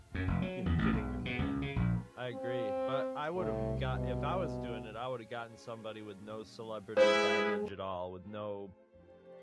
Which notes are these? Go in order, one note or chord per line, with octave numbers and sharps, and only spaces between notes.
F#2
F1
F#3
E2
A1
B1
B2
C#2
C#3
A#1
C4
C2 A2 C3
B2
G#3 E4 G#4 B4 C5